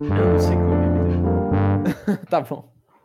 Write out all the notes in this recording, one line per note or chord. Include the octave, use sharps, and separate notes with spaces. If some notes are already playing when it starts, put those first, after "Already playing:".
Already playing: D3
G2
A3 D4 A4
F2
D3
A3 D4 A4
D3
G3 A#3
G2 D3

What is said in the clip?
Eu não sei qual meme deu. tá bom.